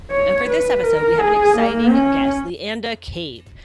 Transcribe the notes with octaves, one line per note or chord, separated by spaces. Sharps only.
C#5
B4
A#4
G#4
A#3
C#4